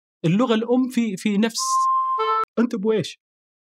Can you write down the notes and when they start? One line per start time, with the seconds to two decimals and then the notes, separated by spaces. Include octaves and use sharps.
1.59 C6
2.19 A4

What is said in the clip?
اللغة الأم في في نفس أنت أبو إيش؟